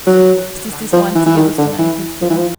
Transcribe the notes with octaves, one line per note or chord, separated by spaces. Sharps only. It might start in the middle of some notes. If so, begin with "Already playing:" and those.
F#3
F3
E3
E3
D#3
D3
E3
F3
E3
F3